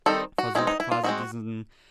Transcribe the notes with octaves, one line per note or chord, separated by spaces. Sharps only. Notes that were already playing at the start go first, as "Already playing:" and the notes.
D#3 G3 C4 D#4 A4
F#4
E3 G#3 C4 D#4 E4
D#4
E4
F4
G#3 C4 D#4 F#4